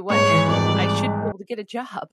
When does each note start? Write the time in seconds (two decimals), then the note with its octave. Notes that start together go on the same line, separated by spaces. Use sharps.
0.10 G#2 C#5
0.29 E3
0.48 G#1 D5
0.65 G3